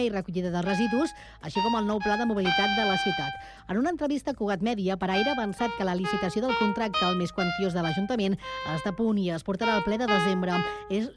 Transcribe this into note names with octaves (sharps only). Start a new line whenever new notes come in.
G#5
A#5
G#5
G5
G5
A#4
G#4
A#4
D#5
F5
G5
C5
A#4
G#4
G#4